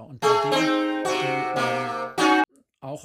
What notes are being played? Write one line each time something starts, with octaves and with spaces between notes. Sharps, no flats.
A3 G#4
C4 D#4
C3 F#4
C3 A#3
C#4 D#4 F#4